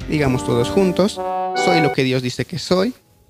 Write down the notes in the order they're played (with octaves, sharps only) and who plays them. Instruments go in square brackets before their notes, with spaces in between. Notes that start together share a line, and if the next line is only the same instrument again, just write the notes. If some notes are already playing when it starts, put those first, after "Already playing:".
[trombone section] G3 A#3 D4
[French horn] F#3
[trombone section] D#3 A#3 G4 [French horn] B3 [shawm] F#5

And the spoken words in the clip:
Digamos todos juntos, soy lo que Dios dice que soy,